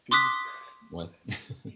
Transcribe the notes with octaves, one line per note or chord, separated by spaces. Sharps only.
C6 D6 D#6 F#6 B6